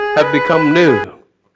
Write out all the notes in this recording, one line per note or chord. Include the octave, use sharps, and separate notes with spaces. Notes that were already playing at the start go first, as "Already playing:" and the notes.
Already playing: G#4
B4
G#4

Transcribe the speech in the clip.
have become new.